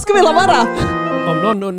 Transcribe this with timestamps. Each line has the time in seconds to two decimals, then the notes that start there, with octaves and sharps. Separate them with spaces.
0.06 G#4
0.14 A#3 A4
0.30 G4
0.46 F3 B4
0.62 C5
0.78 E3 D#5
1.05 E5
1.10 C4 D#5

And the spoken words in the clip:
skulle vilja vara. Om någon